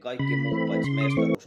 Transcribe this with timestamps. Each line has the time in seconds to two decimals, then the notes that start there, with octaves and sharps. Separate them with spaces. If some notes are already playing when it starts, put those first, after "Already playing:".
0.19 C#3 B5
0.51 E3 A3 C4
0.84 C#3 C6
1.01 D#6
1.09 D6
1.17 E3 A3 C4 C#6